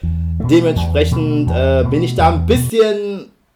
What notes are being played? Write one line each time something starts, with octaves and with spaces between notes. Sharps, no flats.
E2
B2 A3
E2
B2 A3
E2
B2 A3
E2
B2